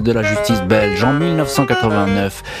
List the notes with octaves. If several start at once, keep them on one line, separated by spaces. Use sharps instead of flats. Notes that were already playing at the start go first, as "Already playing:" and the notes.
D#4
G#3
C4
E3
G#4
D3
C#3
G4
F#4
D#3
A#3